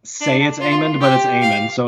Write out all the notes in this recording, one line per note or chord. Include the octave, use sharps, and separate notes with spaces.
D4
F4
G4
F5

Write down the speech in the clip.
say it's Aemond, but it's Aemond. So